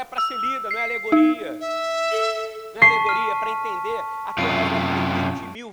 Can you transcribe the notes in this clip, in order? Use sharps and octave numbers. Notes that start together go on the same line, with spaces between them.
E6
C7
D#4
E5
A4
A5 C#6 B6 C7
F6 D#7
F#2 C3 F4 D7 D#7